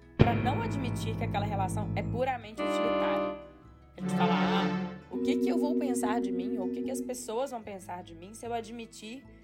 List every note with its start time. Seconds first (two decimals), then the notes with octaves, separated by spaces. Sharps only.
0.19 A1 G#2 B2 A3
2.58 G3 D4 D#4 F4
3.97 D3 F3 F#3 A4
5.13 B3 C4 F#4 A#4